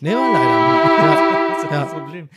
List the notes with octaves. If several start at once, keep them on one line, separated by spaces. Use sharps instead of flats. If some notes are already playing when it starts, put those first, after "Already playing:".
E4 G4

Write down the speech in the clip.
Nee, war leider nicht. Ja. Das ist Ja. das Problem.